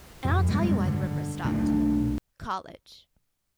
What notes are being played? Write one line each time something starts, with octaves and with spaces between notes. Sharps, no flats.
F2
G2 B2 G#3
D3
B1 A3 C#4 D4